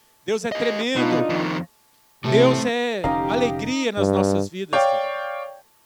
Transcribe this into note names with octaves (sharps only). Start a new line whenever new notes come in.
G4 D#5
B2 D4 D#4 F4
F2 D#3
A2 C3 E3 A3 C4 A4
F1 D3 C#4 D#4 G4 D#5 F5
G2
C#5 D5 F5 G5